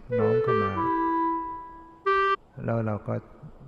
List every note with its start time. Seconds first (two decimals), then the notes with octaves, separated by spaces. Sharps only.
0.11 B4
0.19 A4
0.47 G4
0.76 E4
2.06 G4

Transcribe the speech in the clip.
น้อมเข้ามาแล้วเราก็